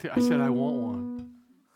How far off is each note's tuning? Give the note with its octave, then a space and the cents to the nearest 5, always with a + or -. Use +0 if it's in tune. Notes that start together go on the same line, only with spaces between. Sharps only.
B3 -20